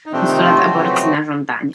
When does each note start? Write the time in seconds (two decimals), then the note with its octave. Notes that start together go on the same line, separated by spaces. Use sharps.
0.06 D#4
0.12 C3 F3 A3 C4 D4
0.27 D#3 D#4
0.42 F3 F4
0.57 F#3 F#4
0.72 C#3 E3 A3 C4